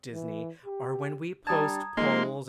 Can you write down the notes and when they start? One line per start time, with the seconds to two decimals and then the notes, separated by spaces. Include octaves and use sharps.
0.13 E3
0.66 G4
1.47 G3 D4 A5 A#5 D#6 G#6
1.97 F3 G#3 A#3 D#4 C6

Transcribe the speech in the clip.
Disney are when we post polls